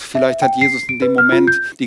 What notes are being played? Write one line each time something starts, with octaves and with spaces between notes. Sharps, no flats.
E5
G5
C7
D7
B4
F6
F4
G6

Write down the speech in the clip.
Vielleicht hat Jesus in dem Moment die